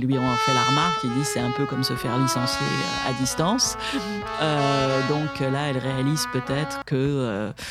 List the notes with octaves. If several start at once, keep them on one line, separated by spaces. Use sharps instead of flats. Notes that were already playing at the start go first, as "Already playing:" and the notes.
A4
G#4
F#4
E4
C#4
B3
A3
G#4
A3
A3
C#4
C#4
B3
B3
C#4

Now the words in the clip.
lui ont fait la remarque, il dit, c'est un peu comme se faire licencier euh, à distance. Euh, donc euh, là, elle réalise peut-être que euh,